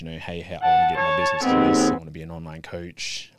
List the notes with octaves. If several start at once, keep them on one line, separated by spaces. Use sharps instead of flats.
F#5 A5
C#5 A5
D#2 G#3 B3 C4 G#5